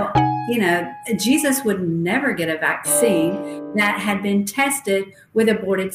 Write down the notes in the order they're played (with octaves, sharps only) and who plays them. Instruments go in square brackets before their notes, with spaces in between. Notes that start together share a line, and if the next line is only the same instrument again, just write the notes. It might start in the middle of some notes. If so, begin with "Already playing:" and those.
[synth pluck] C3 D#4 F#5 [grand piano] G#5
[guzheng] D#3 C4 D4 E4 G4 G#4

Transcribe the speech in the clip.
Well, you know, Jesus would never get a vaccine that had been tested with aborted